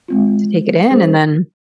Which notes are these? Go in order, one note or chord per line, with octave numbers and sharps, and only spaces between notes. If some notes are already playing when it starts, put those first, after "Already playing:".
G#3 C4 F4
G3 C#4 G#4 C5